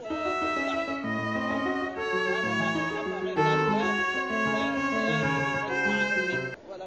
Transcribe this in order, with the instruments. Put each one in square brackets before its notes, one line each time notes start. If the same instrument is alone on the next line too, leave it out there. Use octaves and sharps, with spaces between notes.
[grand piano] D#4 [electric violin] E5
[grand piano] F#4
D#4
C#4
E4
C#4
[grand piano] A2 [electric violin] D#5
[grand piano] A2
C4
C#4
F#4
F#4
[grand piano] A4 [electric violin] C#5
[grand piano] F#3
F#3
A2
E3
D#4
G#4
F#3
F#3
[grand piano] D#3 [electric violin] A4
[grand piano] C4
G#3
[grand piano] F#4 [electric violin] C#5
[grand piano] F#4
C4
[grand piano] A3 [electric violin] C#5
[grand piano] C#3
C#4
[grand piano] C4 [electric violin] C#5
[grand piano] A3
D#3
C#3
C#3
C#3
[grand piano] F#4 [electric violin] C5
[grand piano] G#3
G#3
F#3
C3